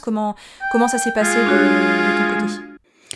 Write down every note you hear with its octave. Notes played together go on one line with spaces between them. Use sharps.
G5
G#3 F4
D4 F#4 C#5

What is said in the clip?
Comment ça s'est passé de de ton côté?